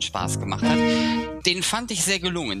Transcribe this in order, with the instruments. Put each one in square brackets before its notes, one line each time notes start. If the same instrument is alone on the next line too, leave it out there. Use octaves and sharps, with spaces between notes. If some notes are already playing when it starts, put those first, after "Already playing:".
[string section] G#1
[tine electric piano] A#3 [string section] D#4 A#4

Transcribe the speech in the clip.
Spaß gemacht hat. Den fand ich sehr gelungen.